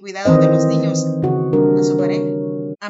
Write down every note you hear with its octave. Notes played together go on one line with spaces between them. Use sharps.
D#3 E3 C4 C5 D#5
C#3 F#4
G3 D4 A#4
C#5